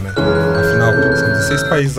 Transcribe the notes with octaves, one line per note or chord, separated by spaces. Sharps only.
F#6
F#2 C#3 E3 G#3 C#4 F6
F#6
G6
G6
C3 E3 A3 C#4 G6
F#6
G6
F#6
F6
E6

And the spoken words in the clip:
né? Afinal, são 16 países